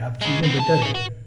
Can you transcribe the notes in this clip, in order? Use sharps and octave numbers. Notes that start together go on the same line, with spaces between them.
C#3 G#3
B3 C4
F#2 A5
C#4 G#4
F#4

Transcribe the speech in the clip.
अब चीज़ें बेटर है,